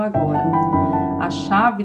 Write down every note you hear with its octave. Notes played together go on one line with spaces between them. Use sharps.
G1 E5 G5
F#5 A5
E3
G5 B5
F#2 G5 B5
F#5 A5